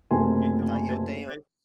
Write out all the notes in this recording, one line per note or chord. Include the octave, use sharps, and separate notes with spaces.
F#1 C3 A3 A#4 G#5 C6